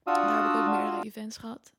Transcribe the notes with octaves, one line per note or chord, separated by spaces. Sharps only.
D4 F4 F#4 F5 D#6 E6